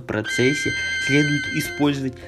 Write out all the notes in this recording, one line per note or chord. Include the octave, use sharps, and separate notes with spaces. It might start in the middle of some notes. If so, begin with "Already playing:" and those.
G6 C7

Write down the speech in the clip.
процессе следует использовать